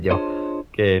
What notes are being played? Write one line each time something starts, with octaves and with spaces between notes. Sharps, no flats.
D4 F4 G#4 C5 C#5 D#5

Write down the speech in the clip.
yo, que